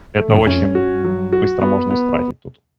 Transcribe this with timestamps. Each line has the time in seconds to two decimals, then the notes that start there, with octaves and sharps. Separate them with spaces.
0.17 A3
0.47 C#4
0.75 F#4
1.04 F#3
1.32 F#4
1.61 B3
1.91 B3